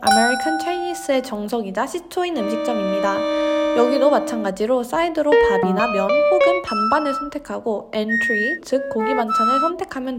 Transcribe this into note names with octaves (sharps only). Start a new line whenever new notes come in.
G5 F#6
D#4 D5
A#4
F#3
D#5
D5
C#5
E6
A#6
C#5
A4
E6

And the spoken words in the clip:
American Chinese의 정석이자 시초인 음식점입니다. 여기도 마찬가지로 side로 밥이나 면 혹은 반반을 선택하고 entree, 즉 고기 반찬을 선택하면